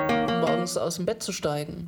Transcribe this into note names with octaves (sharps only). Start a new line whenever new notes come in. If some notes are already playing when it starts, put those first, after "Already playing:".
Already playing: D#3 C#5
A#3
A#3
A#3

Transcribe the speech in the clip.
morgens aus dem Bett zu steigen.